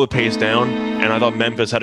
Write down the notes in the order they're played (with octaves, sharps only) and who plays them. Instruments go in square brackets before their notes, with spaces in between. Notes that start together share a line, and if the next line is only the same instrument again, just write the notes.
[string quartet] A3 B3 D#4 A4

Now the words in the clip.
the pace down. And I thought Memphis had